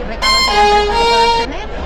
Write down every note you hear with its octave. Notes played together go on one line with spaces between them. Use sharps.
C6
G#4
A#4